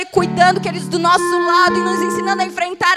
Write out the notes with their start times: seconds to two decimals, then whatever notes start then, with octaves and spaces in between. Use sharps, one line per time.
0.16 D3 F#3 A3
1.15 F4
1.67 G#3 A#4